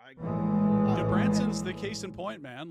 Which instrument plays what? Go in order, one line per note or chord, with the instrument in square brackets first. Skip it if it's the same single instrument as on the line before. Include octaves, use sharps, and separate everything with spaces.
[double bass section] A#1 A2 E3 G#3